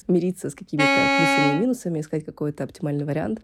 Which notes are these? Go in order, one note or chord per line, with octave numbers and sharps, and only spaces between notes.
C#4